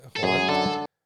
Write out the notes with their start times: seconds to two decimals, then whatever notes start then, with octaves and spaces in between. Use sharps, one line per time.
0.16 A4
0.23 F#2 G#4
0.49 D3 A4